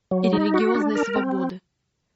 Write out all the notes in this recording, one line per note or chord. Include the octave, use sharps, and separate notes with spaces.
F#3
D#4
F#4
D4
A#4
C4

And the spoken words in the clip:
и религиозной свободы?